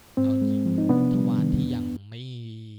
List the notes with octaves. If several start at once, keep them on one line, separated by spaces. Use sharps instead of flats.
G#2 C4
G#3
F3
D#4
C3 B3 D4
G3
D#3
F2